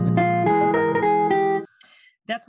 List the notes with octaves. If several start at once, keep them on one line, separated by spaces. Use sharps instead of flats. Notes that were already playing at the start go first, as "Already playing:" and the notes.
Already playing: A#2 F3 G#3
F4
E3 G#3 G#4
A#4
A#4
G#4
G4